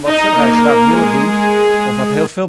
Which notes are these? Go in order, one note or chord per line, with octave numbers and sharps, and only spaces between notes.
D#4 D#5
A#3 A#4
G#3 G#4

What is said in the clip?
wat wij graag willen doen, of wat heel veel